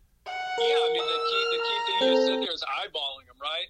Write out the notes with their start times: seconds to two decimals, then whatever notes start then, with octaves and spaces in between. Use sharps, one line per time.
0.26 F#5
0.58 A#4
0.99 E6
1.33 F6
1.62 A#5
2.01 C4 A4 G6